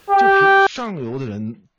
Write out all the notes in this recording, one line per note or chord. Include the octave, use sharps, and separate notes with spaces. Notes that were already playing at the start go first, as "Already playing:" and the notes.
G4